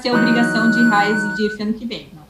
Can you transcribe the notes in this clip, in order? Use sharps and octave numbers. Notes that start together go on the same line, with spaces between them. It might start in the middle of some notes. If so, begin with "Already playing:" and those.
E3 F#3 D#4 F#6